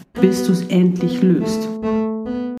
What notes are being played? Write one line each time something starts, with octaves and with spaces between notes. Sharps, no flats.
B3
B3
A3
A3
B3